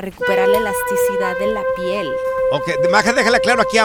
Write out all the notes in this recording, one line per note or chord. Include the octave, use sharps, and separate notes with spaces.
B4
C5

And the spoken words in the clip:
recuperar la elasticidad de la piel. Ok, Maja, déjala claro aquí a